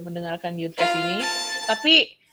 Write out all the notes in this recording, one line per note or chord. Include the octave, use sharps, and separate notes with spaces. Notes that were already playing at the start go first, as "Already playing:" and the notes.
F4
A5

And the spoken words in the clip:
mendengarkan Youthcast ini. Tapi